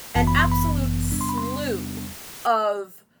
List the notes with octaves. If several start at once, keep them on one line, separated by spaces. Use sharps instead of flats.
G1 F#2 E3 B3 A5
B5
C6
B5
E2 C3 G3 B3 D4
C6
B5
C6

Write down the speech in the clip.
an absolute slew of